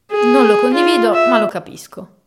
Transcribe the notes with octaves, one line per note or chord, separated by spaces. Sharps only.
G#4
F4
E5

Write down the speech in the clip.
Non lo condivido, ma lo capisco.